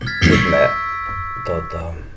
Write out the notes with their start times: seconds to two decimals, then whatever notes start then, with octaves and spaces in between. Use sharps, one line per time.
0.06 F6 G#6 A6 B6
0.32 C#6 E6 B6 D7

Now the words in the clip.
Sitten me tota,